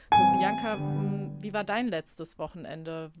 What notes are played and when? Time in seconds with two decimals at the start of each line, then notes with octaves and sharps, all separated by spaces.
0.12 A2 E3 G3 C4 G#5
0.72 D3 G3 B3